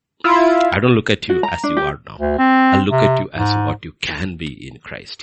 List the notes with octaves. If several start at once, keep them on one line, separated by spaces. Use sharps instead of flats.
E4 F4
F#4
A#5
D4
G4
D2
C4
C3
G#2